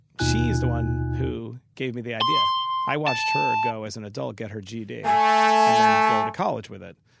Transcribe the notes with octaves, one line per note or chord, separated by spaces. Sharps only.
D#2 B2 D#4 F4 G#5 F#6
C6
A5
A3 G#5